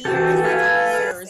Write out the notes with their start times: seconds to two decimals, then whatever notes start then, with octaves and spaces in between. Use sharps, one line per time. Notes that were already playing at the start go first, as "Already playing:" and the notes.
0.05 E3 F#4 G4 A4
0.44 A4 B4 F5 G#5